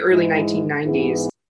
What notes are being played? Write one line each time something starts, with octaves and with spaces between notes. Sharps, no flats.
G#2 E3 G#3 E4 G#4
G#2 E3 B3 E4 G#4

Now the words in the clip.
early 1990s,